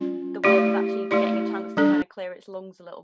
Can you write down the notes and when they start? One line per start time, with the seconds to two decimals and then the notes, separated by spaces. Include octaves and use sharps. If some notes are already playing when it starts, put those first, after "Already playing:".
Already playing: G3 C#4 F4
0.44 A3 E4 G4 D5
1.11 A3 E4 G4 D5
1.77 G3 D4 A4